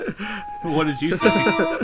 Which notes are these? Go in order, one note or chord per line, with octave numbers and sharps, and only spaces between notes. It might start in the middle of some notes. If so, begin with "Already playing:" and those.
G#5
E4 A#5 D6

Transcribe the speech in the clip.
what did you say?